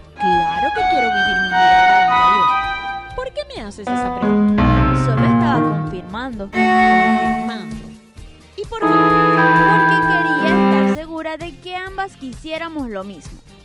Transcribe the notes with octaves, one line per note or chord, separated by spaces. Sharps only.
G#5
F#5 F#6
G6
F#5 A#5
B5 D#6
G5
B3
G#3
B1
C3
A#2
D#3
A3 F#4
E3 D#4 E4 G#4 A4
G5 B5 G#6
G3 C4